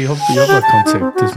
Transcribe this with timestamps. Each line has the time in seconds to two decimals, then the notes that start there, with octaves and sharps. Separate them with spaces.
0.20 G#5
0.36 C#5
0.48 G4
0.62 A5
0.85 D#4
1.00 C4
1.15 F#4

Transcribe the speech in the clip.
ich habe ich hab ein Konzept, das ist